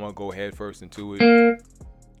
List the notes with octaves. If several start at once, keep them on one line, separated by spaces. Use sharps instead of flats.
A#3